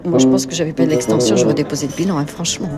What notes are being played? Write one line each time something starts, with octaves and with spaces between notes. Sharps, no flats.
B2
C3
C3
B2
A2
B2
A2
B2
A2